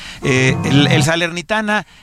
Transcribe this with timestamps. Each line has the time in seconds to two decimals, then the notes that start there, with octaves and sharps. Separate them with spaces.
0.22 F4 A4 C#6
0.34 A2 C3 D#7
0.47 G2 C3 E3 F3 C4
0.64 G3 G#3 A#3 B3
0.89 F1 A#1 B2 A3 E5 B5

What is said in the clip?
eh, el, el Salernitana